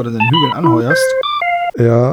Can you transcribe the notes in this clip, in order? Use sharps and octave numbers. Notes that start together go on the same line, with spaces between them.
A5
B5
E4
C5
D6
F5